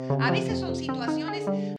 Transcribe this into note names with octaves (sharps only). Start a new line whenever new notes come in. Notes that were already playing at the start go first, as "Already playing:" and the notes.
Already playing: C3
C#3
F3
F2
F2
D3 C4
D#4
G#4
G3